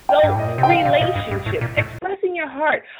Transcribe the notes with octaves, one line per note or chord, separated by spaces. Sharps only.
G5
G2
A2 D#5
A#2
C3
G5
D3 F5
C3
A#2 D#5
G2
G2
A2
A#2
A2